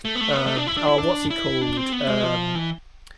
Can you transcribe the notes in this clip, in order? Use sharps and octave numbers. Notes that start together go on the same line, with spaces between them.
A3
B3
A3
B3
A3
D4
E4
D4
E4
D4
E4
D4
C4
B3
G#3
F3
E3